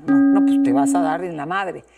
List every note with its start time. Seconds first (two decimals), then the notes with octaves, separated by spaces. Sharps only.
0.08 C#4